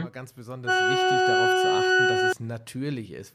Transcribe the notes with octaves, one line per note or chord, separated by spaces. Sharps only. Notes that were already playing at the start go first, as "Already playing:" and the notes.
F#4 F#6